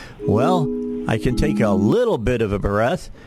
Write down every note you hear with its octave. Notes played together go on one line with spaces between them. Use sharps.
B3 D#4 G#4
G#3 D4 E4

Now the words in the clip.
well, I can take a little bit of a breath.